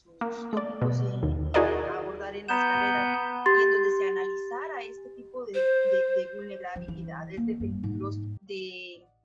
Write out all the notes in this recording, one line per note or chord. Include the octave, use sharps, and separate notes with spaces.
A#3
A3 D5
B2
D#2
E4 F#4 G#4 A#4 D5 D#5
B3 A#5 G6 E7
G4 C6 A6
C5
F3
E3
A#3
G2
G#2